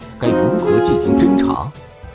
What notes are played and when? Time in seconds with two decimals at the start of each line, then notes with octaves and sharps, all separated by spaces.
0.25 F3 C4 D#4 F#4
0.63 F4 G#4
1.02 F#3 A#3 C#4